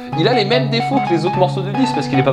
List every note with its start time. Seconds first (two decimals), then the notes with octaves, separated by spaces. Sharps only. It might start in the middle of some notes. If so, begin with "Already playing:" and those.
Already playing: B3
0.12 C#3 G#5
0.33 F#5
0.53 C#3 E5
0.80 F#5
0.93 G#3 F#5
1.07 G#5
1.27 G#5
1.34 C#3 A5
1.74 B3 G#5
1.84 A5
1.94 G#5
2.14 C#3 F#5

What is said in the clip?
Il a les mêmes défauts que les autres morceaux du disque parce qu'il n'est pas